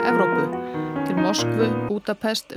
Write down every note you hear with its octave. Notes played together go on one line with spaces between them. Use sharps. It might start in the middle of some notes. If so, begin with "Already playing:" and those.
Already playing: G#3 F4 A#4
F3
B3
F#4
D#3
C#4
D#4
A#2
B3